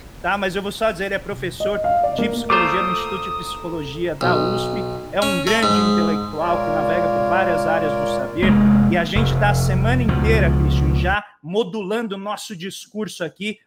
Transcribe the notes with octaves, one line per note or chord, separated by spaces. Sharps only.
D#5
F5
D5
A#3
A3 F4 A4 C5 A#5 D6 D#6 E7
B1
C#4
A3
G#2
A#2 G#3 A#3 A#4 C#5 D5
F1 G#3 A#3
F1
C#2 B2 F3